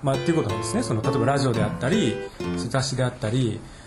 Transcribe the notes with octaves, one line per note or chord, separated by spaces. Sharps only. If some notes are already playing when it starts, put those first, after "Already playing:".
F4 B4 G5
A2 F4 C#5
C#4 A4
E2 F3
G4 B4
F2 F4